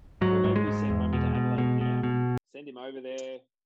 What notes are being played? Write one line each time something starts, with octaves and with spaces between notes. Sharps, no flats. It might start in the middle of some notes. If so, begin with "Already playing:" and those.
G#2 F#3
G#2
G#3
G#2
E2
B2
B2
B2
B2
B2